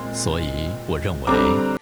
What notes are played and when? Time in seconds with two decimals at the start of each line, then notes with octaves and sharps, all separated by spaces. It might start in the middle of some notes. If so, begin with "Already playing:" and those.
Already playing: A#2 G#3 C4 C6
1.27 D3 G3 C4 A#5 D6